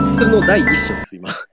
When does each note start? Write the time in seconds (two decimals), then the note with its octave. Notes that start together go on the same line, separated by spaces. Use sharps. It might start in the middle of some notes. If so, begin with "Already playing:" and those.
Already playing: D2 C#3 G3 B3 E6
0.18 G6
0.42 A6
0.67 B6